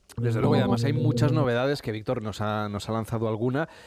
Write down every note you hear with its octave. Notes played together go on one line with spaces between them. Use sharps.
A#2
A#2 G3 B3
A#2
B2
B2